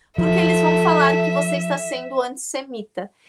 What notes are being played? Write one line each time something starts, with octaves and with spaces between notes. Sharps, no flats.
F3 A4 E5